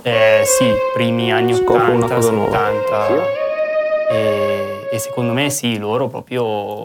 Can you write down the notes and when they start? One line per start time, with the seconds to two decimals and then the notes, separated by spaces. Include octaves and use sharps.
0.12 C#5
0.48 C5
1.20 F#4
1.93 A#4
2.29 A#4
2.65 C5
3.02 C#5
3.37 D#5
4.10 C#5
4.83 C#5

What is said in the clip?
eh, sì, primi anni Scopro 80, una cosa nuova. 70. Anch'io. E, e secondo me sì, loro proprio...